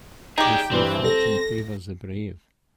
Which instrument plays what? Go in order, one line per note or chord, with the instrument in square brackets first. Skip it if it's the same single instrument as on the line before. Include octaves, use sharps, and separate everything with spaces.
[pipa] D#4 G4 [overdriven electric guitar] G#4 D5 [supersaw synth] G5
[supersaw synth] G2 E3 [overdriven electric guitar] C4
[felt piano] A4 [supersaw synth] A#6